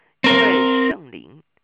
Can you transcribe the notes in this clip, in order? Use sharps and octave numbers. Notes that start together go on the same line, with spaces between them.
C4 A#4